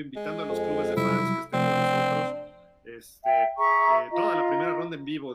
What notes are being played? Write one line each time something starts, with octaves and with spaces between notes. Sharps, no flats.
G#3
F2 G#5
C3 F#3 G3 E4
C3 F3 A3 C4 D4
E5 G5
G#4 E5 A#5 C#6
F4 D#5 A#5